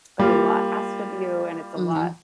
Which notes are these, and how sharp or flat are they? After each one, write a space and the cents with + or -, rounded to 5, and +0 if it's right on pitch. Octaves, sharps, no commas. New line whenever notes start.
G3 +15 A#3 -5 F4 +0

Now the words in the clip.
like a lot asked of you, and it's a mm-hmm. lot.